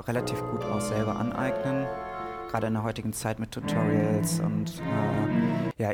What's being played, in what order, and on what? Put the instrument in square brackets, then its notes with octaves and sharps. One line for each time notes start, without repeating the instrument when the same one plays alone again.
[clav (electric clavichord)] B1 F3 [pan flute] G#4
[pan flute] G#3 [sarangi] F4 [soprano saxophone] D5
[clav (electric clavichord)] F3 A3 [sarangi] F4 [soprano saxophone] F#4 [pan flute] C#5
[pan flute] A4
[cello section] G#2 D3 E3
E3 F3
C#3 F3 D#4 F4
B2 D#3 F#3 A#3 E4